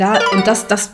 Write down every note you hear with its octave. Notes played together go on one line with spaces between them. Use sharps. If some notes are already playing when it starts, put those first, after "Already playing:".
D5
A#4
B5
G4
F#5